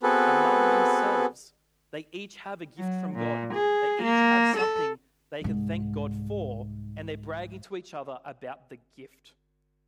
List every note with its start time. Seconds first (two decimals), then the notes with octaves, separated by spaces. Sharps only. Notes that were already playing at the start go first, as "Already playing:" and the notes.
0.03 B3 C4 F#4 G#4 A4 B4
2.78 F#3
3.15 A#2
3.54 G#4
4.03 A#3
4.57 A4
5.42 C2 G#2